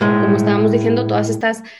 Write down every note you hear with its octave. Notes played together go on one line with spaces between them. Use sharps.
A2 G#3